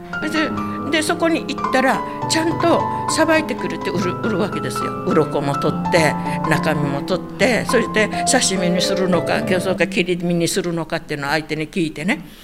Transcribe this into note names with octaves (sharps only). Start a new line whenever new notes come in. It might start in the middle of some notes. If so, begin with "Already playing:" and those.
Already playing: F3
F6
G#3
E6
G#2
D6
B3
F3
G#3
D6
A3 C6
D4 B5
B2 A5
B2 B5
C6
B5
A3 A5
D4 C6
G#3
B5
C4
B5
B2
E6
E4 F6
G#3 E6
E6
C4 D6
D3 E6
F3
E6
F2
A5
F2 B5
D3 A5
C6
F3 B5
E3
B3
F2
E4 C6
E3
F5
B3
G#3 D5
C5
D4 D5
B2 E5
B2 D5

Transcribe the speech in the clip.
ででそこに行ったらちゃんとさばいてくれて売る売るわけですよ鱗も取って中身も取ってそして刺身にするのか競争か切り身にするのかっていうのを相手に聞いてね